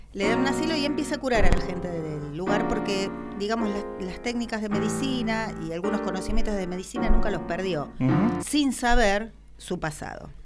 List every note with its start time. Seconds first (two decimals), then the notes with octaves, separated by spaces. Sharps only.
0.22 B2 F#3 A#3 C#4
1.34 F#2 C#3 E3 G3 C4
2.46 C#3 F3 A#3 D4 F#4
3.59 G#3 C4 F4 A#4
4.71 A2 E3 G3
5.84 A3 D4 G4 A#4
6.96 A2 F3 A#3 C#4 F#4
8.09 F#2 D3 F3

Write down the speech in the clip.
le dan un asilo y empieza a curar a la gente del lugar porque, digamos, las, las técnicas de medicina y algunos conocimientos de medicina nunca los perdió sin saber su pasado.